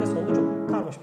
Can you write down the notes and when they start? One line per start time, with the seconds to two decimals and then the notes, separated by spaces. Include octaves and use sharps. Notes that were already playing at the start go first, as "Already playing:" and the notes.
Already playing: A2 G#3 C#4 G#4
0.28 E3 G#3 C#4 E4
0.67 D#3 G#3 D#4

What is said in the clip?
de sonunda çok karmaşık